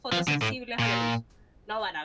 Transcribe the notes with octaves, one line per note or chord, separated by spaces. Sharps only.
F3
D3
A2
A#2